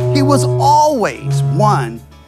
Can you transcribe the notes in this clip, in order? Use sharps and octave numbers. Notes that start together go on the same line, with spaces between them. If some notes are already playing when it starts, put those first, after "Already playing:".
Already playing: B2
C#3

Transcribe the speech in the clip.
He was always one